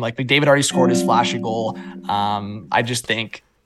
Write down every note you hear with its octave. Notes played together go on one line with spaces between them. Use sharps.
F#3 G3 C4 F4 D5 F5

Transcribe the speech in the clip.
Like McDavid already scored his flashy goal. Um, I just think